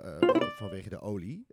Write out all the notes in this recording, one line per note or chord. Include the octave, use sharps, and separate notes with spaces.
F4
C5
E4
D5